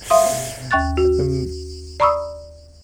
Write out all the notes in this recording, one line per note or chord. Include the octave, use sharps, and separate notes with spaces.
E5 F5 C6 D#6
D#2 G5 C#6 F#6 A6
F#4
D5 A#5 B5 C#6 D#6 E6